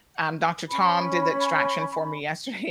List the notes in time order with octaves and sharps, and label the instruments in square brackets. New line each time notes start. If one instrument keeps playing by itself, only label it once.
[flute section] C#4 B5